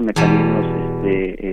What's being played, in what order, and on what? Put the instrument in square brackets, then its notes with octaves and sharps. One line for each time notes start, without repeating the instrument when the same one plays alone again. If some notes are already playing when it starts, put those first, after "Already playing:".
[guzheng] E2 B2 G3